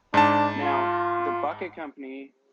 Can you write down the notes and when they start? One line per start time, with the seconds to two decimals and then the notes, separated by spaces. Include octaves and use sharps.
0.14 G#2 D4 A5
0.63 F4